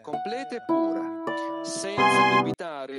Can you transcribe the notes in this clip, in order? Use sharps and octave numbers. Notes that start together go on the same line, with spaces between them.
F#5
E4
D5
C3 G3 B3 G#5 C6